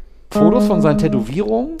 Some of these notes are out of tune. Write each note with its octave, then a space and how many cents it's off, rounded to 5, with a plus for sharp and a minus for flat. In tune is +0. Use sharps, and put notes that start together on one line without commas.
G#3 +0 D#5 +5